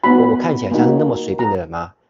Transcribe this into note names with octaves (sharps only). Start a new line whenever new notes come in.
B3 D#4 F#4 B5
A#3 D#4 F#4
A#5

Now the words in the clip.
我我看起来像是那么随便的人吗？